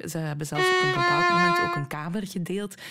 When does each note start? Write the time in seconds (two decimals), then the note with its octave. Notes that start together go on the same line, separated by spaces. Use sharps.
0.56 F#4
0.98 F4